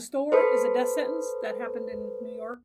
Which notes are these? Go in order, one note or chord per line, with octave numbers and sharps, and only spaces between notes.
A4 B4 C5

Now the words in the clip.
store is a death sentence. That happened in New York